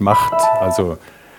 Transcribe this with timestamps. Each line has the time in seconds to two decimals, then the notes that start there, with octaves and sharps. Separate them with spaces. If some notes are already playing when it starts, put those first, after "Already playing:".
0.11 B5
0.22 B5
0.32 E5
0.43 A5